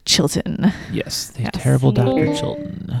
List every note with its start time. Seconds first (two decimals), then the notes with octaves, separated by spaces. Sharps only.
1.86 G#3
1.96 G3
2.06 C4
2.17 D#3
2.27 D4